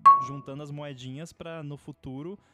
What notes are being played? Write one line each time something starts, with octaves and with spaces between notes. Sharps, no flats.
C#6